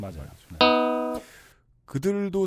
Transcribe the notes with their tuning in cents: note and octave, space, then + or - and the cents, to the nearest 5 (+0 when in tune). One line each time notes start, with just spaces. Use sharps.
B3 +0 D#4 +30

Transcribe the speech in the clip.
맞아요. 말이죠. 네. 그들도